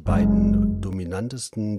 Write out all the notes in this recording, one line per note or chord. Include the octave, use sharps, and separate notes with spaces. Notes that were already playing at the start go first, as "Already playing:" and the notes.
F#1 F#2 G#3